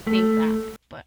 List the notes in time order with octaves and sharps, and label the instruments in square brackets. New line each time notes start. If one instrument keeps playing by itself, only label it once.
[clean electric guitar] A3